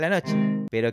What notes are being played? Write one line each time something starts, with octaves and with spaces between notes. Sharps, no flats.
C3 D#3 G#3 C4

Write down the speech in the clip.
la noche, pero